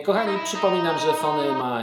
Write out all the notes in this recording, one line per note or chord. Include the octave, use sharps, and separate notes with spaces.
E4
D#4
E4
D#4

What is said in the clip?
kochani, przypominam, że Sony ma